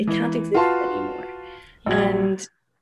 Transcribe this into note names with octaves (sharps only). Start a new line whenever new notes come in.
E3
F4 F#4 B4 F5 A5 C6
A#1 F#3 G#6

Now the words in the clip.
it can't exist anymore. Yeah. and